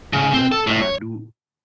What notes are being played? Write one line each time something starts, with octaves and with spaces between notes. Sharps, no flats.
C#3
C4
A4
A2
C#5